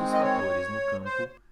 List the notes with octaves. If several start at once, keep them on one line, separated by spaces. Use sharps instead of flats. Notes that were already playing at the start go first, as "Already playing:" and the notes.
Already playing: D#3 G#3 C4
D#5
C#5
C5